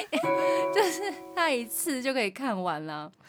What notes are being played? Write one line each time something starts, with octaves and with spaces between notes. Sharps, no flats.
E4 F#4 C#5 D7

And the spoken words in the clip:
就是他一次就可以看完了，